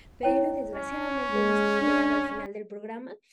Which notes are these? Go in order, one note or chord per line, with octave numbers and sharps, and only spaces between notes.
E4 C#5 G5
C#4
G#3
D4